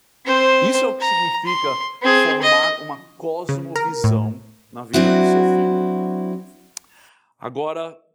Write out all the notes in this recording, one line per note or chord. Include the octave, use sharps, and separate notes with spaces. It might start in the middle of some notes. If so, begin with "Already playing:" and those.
C4 C5
A#5
C6
C4 G#4
D#5
C#3
A#4
A2
F#3 C4 D4 E4 F#4